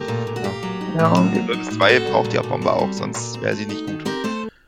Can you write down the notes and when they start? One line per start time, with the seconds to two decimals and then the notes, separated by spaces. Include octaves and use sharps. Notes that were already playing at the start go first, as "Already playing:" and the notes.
Already playing: A3 G4 A#4
0.08 A#2
0.27 A#2
0.36 F#4
0.44 A#3 G4
0.63 F#3
0.81 D#4
0.99 A2
1.05 G4
1.16 A#3 F#4
1.35 F#3
1.53 D#4
1.70 A2
1.81 A#4
1.89 C4 F#4 A4
2.07 G3
2.25 A#2
2.43 A#2
2.62 C4
2.79 G3
2.97 A#2
3.15 A#2
3.34 C4
3.52 A3
3.69 D#4
3.87 D#3
4.05 C4 G4 A#4
4.24 A3 A4 C5